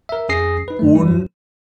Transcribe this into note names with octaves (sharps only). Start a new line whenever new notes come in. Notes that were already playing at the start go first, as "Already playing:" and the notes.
A#4 E5
F2 C#4 G#4 D#6 A#6 C7
D#4 B4
F#2 A3
D#3 G3 E4
F#2 F#3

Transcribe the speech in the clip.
un